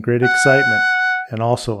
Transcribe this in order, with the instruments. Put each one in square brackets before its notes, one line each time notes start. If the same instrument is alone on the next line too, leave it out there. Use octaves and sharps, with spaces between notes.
[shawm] F#5